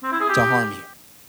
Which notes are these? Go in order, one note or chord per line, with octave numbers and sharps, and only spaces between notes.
C4
E4
G#4
G4